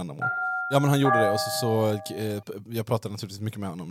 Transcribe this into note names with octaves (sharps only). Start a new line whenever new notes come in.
F#5 F6
D#5 G5 D6 G#6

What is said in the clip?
ändamål. Ja men han gjorde det och så, så eh, jag pratade naturligtvis mycket med honom